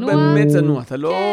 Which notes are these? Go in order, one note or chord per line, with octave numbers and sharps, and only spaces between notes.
D3